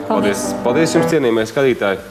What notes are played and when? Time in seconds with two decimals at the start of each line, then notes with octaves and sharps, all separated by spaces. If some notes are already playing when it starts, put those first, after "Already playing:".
Already playing: G2 A3
0.18 B2
0.44 G3
0.70 B2
0.96 E3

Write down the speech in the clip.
Paldies. Paldies. Paldies jums, cienījamie skatītāji.